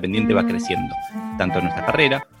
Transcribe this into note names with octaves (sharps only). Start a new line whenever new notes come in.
A#3
G5
A3
E3 G5
E4 A4